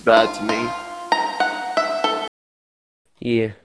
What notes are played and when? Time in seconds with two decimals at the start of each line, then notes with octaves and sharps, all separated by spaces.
0.17 F4
0.49 F4
1.12 A#5
1.40 F#5
1.77 E5
2.04 A4